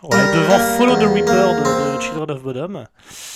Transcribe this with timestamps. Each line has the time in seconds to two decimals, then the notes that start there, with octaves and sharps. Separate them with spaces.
0.12 G3 A#4
0.50 A#3
0.88 E2
1.27 A#3
1.65 C4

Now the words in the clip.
Ouais, devant Follow the Reaper de, de Children of Bodom.